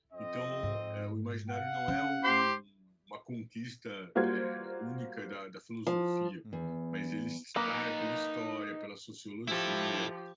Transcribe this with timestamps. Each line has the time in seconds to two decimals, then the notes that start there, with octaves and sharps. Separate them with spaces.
0.13 F2 C4 D#5
0.63 G#2
1.49 F5 F#5
1.88 C#4
2.24 G4 C5 C6
4.15 G3 A#3 F4 F#4 C5 G#6
5.87 F3
6.53 E2
7.56 A#3 D#4 B4
9.48 F3 E4 G4 A4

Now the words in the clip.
Então, é, o imaginário não é um, uma conquista é, única da, da filosofia, uhum. mas ele se espraia pela história, pela sociologia,